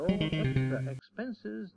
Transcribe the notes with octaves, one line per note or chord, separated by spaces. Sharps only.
F#3
D#3
D#3
C3
C3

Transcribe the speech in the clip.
all extra expenses